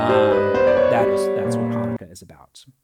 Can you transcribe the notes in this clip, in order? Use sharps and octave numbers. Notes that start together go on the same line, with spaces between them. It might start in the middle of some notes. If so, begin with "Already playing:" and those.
Already playing: G2 D#5
G3 C5
B4
B3 C5
D5
C#5
G3
A#2